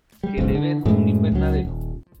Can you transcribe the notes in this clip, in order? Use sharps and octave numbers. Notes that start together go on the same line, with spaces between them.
G3
E1 B1 G#2 C#3
D3
F#2 A2 E3 G#3
C#2 F#3
D#1